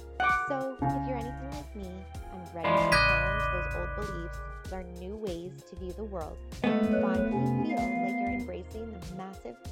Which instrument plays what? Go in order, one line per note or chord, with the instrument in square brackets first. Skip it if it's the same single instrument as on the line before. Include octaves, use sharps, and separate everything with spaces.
[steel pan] F#5 D6
[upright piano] C#3
[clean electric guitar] E3 F3 G#3 [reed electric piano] D5 B5 C6
[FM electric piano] A1 C#3 D6 [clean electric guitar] D#5 [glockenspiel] F#6 G#6 B6
[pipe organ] G#3 [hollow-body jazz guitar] A3 B3
[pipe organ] F#3 B4
C3 C#4
F5